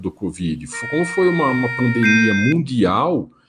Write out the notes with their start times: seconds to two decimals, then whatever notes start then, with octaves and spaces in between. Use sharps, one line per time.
0.74 A#4
2.03 G6 C7 D#7